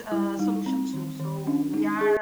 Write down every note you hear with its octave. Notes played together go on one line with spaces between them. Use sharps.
G3 E4
G3 D#4
C4
D#3
D#3
C#4 D4
G#3 D#4
G#3 G#4